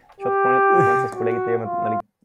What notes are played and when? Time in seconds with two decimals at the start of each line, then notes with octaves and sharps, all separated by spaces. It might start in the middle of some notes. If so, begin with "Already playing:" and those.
0.20 G4
1.15 F#4
1.63 F4